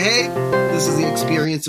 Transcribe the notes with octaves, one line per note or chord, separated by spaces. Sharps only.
C3
F3
C3
G3 C5
G3
A#2
A#3
C3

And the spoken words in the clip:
hey, this is the experience